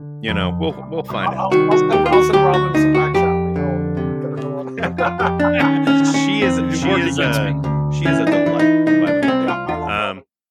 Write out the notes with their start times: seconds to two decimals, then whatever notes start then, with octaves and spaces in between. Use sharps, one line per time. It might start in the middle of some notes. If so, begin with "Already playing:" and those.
Already playing: D3
0.28 F2
0.70 C2
1.10 C2
1.52 D#3 F#4
1.71 F#4
1.92 D#2 G4
2.06 F4
2.13 F#4
2.33 D2 G4
2.54 F#4
2.74 D2 D#4
2.95 F#4
3.14 F2 G4
3.56 D3
3.97 C3
4.37 C3
4.78 F2
4.98 F4
5.19 F2 G4
5.40 D4
5.59 D#3 C#4
5.87 C#4
6.00 D#3
6.14 C#4
6.41 F2 C4
6.82 C#3
7.23 D2
7.64 D2
8.05 E3 C#4
8.27 D#4
8.32 D4
8.46 E3
8.59 D#4
8.86 C2 D#4
9.07 D4
9.23 C#4
9.27 C2 C4
9.48 F4
9.68 E2 F4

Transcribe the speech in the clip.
you know, we'll we'll find I'll, out. I'll send I'll send Robin some back channel email. Get her going. She is she work is a me. she is a delight, by the way. yeah, I love Um, Robin.